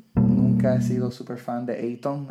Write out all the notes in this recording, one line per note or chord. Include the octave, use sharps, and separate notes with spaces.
B2 G3 A#3